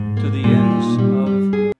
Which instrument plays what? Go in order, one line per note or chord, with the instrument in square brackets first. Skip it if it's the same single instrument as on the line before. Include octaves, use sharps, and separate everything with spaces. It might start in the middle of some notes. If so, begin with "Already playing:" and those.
Already playing: [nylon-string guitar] G#2
A#3
[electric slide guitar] A#2 [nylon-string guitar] G3
[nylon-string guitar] D#4
G3
G3
G#4